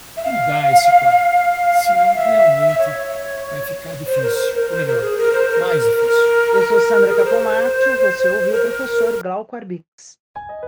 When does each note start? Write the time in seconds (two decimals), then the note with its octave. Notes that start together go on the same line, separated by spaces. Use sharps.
0.17 E5
0.23 F5
2.15 E5
2.67 E5
2.78 C#5
4.06 C5
4.22 A#4
4.38 C5
4.54 A#4
4.69 C5
4.85 A#4
5.01 G#4
5.17 A#4
5.33 C5
5.49 A#4
5.61 C5
5.65 A#4
5.81 A#4
5.97 A#4
7.09 G#4
7.16 A#4
7.25 C5
8.43 C5
8.51 A#4